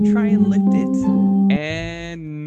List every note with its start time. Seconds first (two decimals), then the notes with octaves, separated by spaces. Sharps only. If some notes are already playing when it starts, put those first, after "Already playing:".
Already playing: G#3
0.28 G3
0.67 C4
1.06 G3